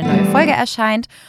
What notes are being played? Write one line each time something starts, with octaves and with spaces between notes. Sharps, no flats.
E3 G3 A3 B3 C4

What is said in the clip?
eine neue Folge erscheint.